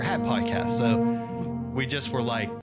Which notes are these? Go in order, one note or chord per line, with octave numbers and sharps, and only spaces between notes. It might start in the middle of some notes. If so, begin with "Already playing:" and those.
Already playing: G#1 G#2 A#3
C2 A#2
F1 F2 C3
G#1 G#2 A#3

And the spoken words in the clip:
had podcasts, so we just were like,